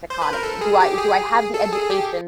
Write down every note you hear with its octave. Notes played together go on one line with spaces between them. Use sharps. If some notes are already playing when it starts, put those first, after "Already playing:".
C5
B4
A#4
A4
G#4
G4
G#4
A4
G#4
G4